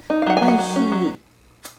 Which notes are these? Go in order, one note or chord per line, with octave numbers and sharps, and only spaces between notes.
D#4
F5
F#3 F#5
G#5
F#3
F#5
F#3
C#4
F#3